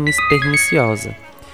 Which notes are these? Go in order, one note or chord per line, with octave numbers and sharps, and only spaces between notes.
B6
D#6
C7
G#6
C#7